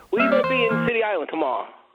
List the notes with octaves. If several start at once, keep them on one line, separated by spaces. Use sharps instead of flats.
G3 A#3 E5
D5
E2 C5
E3 A#3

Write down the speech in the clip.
Where are you going to be in City Island tomorrow?